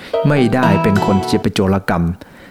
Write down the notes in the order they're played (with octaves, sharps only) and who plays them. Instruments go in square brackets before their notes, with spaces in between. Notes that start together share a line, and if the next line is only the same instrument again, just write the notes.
[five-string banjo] A#4 D#5 E5
[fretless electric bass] D#3 G3 B3 [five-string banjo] G4
[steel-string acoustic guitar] E3 [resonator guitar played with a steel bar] E4 [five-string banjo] A#5
[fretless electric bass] B2 D#3 A#3 [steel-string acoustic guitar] F#4 A4 E5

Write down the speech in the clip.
ไม่ได้เป็นคนที่จะไปโจรกรรม